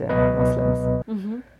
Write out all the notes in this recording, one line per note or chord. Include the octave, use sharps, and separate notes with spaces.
C#2 B2 F#3 B3 B4 D#5